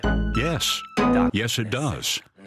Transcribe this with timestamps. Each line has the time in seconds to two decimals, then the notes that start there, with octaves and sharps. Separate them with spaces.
0.03 A1 A2 G#3 F#6
0.35 E6
0.66 E6
0.97 A1 A2 G#3 B3 D#6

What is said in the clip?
Yes. Yes, it does.